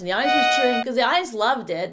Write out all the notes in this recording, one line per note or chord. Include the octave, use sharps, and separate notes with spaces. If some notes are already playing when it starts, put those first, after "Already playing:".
D#5 F#5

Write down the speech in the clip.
And the audience was cheering because the audience loved it.